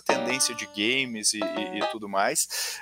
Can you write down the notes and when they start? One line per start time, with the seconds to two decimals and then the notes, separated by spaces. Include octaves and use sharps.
0.09 F#3 G3 A#3 D#4
0.30 D4
1.42 E4
1.56 F#3
1.81 G4 D#5 G#5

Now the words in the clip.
tendência de games e, e, e tudo mais.